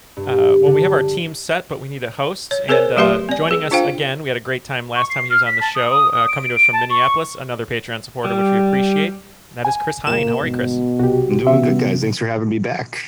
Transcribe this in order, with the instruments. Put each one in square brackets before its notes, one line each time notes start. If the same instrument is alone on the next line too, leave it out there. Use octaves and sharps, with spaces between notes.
[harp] G2
D3
[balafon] C#5
C4 G#4 A#4 C5 C#5
F#3 A3 G4 B4 E5 C6
C4 D5
G#4 B4
D4 F4 C5 F5 G5
[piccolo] C#6
C7
F6
B6
A5
D#6
D#6
D#6
D7
D7
A5
C#6
[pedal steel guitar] G3
[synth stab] G#5
[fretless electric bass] F#1 A#2 [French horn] A#3 [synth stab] E7
[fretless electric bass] G1 G#2 [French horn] B2
[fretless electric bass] B1 C3 [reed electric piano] F#4 G4
[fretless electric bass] C3 E3 C#4 [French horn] B3 [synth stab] E5